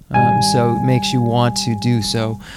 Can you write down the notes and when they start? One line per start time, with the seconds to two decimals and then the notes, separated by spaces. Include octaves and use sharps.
0.14 G#1 G3 G#5